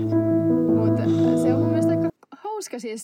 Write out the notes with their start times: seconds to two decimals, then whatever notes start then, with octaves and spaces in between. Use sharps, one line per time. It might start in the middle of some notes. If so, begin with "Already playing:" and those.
Already playing: A2
0.12 E4
0.31 E3
0.50 B3
0.68 A2
0.87 E4
1.06 E3
1.25 B3
1.44 A2
1.62 E4
1.81 E3